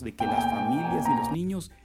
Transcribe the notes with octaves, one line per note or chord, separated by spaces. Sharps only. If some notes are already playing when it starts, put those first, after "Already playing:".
B2 A#3 G5
G#5
G5
G5
B2 A#3 G#5
A#5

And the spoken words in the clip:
de que las familias y los niños